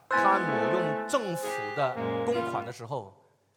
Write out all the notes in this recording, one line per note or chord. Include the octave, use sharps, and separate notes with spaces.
G#3 B3 E4 C5 G#5 E6 F#6 A6
A3
G4 G#4
F#2 A#2 G#3 A#3
G3 F4